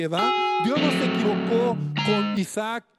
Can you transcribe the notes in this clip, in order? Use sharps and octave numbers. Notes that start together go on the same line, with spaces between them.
F#4 G#4 E6
F3 F#3 A3 C4
D3
G#3 A#5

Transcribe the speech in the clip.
Eva. Dios no se equivocó con Isaac